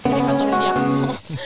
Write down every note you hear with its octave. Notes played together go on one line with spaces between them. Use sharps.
C#3 B3
C#4
B3
C#4
G#3
F#4
C#3 B3